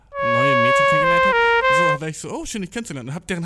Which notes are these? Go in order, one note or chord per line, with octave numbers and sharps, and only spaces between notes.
C#5
C5
A#4
C5